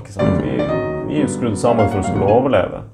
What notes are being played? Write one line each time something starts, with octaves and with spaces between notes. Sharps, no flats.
D2 D3 G3 D5
D5
F#2 D#3 F#3 D#5
G2 D3 F#3 B3
A#2 G3 A#3 C#4 E5
F5
F#5
F5
C#3 F#3 A#3 D4 F#5
G#5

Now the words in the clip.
ikke sant? Vi, vi er jo skrudd sammen for å skulle overleve.